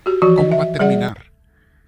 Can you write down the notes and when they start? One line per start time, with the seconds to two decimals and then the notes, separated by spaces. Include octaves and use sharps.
0.06 F#4 G4
0.22 E3 F3 F#4
0.38 D#5
0.51 E5
0.79 G3 G#4 D5 F#5